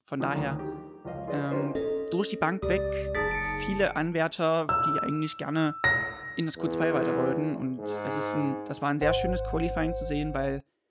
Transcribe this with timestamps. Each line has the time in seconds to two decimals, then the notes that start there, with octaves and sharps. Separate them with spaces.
0.20 D#3 F3 D4 D#6
0.34 D2 D#3 F#3
0.59 G4
1.05 C#2 F3 D#5 F5
1.27 F4 G#4 B4 D5 D#5
1.51 C#4 D#4 F4 G4 B4 C5
1.75 C#4 A4 D#5
2.62 C#2 G4 D5 D#6
3.15 F#1 D#4 G#4 A5 A6 B6
3.31 C#7 D7
4.69 E6
5.84 A#6
6.57 E2
7.79 G#2
9.01 G#1 C5 F#5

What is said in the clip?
Von daher ähm, durch die Bank weg viele Anwärter, die eigentlich gerne in das Q2 weiter wollten. Und das ist ein, das war ein sehr schönes Qualifying zu sehen, weil